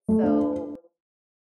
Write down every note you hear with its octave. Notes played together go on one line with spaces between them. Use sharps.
A3
D4